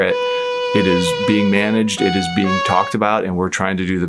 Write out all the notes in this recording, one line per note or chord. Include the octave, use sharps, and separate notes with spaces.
B4
F#5
C#5